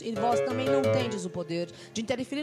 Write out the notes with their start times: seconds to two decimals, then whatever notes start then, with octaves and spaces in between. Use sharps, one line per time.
0.16 C#3 E3
0.32 C#3
0.50 A2
0.66 C#3
0.84 A2
1.00 B2